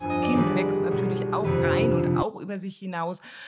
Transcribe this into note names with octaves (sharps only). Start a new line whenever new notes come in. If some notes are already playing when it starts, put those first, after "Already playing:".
Already playing: G1 F2 F3 B3 G#5
D#5
D5
G#1 G#2 D#3 G3 B4
B1 B2 G3 B3
G1 F2 C3 D#3 B4
C3 F3